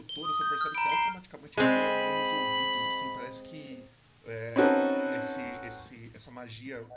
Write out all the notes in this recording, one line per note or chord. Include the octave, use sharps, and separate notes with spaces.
G7
D#6
G6
F6
A#5 B5 D7
A#5 C7 G7
G#3 C4 B5
C4 C#4 D#4 F#4 A4 B4